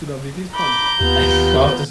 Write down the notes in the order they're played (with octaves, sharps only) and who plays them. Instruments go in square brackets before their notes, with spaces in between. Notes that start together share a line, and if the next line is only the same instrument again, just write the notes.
[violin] A#5 G6 [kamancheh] B5 D6
[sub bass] D#2 [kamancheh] B3 F4 [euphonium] G4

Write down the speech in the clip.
ja. du da wirklich dran? Ach, das